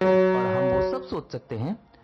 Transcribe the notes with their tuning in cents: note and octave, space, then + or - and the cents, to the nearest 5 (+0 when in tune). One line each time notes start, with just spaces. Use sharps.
F#3 +15